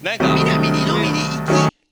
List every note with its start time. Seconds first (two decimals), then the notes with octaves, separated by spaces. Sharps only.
0.20 C2 C3 D#3 F#3 A3
1.48 D#3 F#3 A3 C#4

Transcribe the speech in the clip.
なんか、南に飲みに行き、